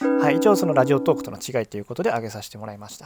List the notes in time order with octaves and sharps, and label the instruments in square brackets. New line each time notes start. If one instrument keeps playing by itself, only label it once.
[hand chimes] C#4 D#4 B4